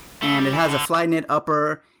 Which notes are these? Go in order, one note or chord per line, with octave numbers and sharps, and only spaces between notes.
A3
G3
E3
D3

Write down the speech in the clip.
and it has a fly knit upper